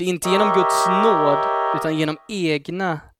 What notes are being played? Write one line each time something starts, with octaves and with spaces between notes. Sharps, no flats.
G4 A#4 C#5 D#5 E5